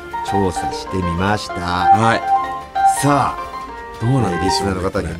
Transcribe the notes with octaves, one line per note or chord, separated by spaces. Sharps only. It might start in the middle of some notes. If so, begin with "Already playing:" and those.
Already playing: F4
A#5
A#3 G5
A#5
D4 G5
A#4
A#3 C5
C5
C4 D5
F4 F5
F4 G5
A#5
C4 F5
G5
C6
C4 A#5
F4 G5
A#5
F4 C6
C6
C4 D6
C6
A#3
G4
G4 C6
A#5